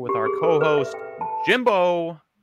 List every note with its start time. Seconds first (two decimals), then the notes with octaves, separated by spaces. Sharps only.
0.09 G4
0.26 G#4
0.43 A4
0.61 B4
0.78 E5
0.94 G5
1.21 A5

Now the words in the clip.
with our co-host Jimbo.